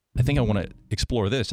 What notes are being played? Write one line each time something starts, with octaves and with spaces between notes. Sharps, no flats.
B2
C#3
F#3
D#4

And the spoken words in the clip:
I think I want to explore this.